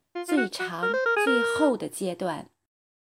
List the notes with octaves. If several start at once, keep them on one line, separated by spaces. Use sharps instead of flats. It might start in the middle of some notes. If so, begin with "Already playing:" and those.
F4
F4
F#4
F#4
A#4
C5
A#4
G#4
A#4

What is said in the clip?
最长、最后的阶段。